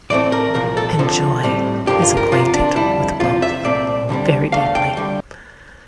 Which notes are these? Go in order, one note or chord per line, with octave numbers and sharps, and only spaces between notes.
A2 E3 A3 C4 D5
A#4
C2 A#2 F3 A#4
A4
D2 D3 F3 C4
A2 G3 C4
G2 D3 F3 A#3 G4
F4
A#4
D2 C3 F3 A#3 F4
D4
F2 D3 G3 E4
E2 C3 F3 F4
E5
C2 A#2 A3 C4 D5
D2 D3 G3 C4
E2 D3 A3 F5
G5
D3 G3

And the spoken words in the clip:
and joy is acquainted with both very deeply.